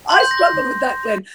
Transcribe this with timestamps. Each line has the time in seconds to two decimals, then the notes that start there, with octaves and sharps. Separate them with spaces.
0.09 C6
0.20 G6
0.31 A#6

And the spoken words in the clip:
I struggled with that, Glenn.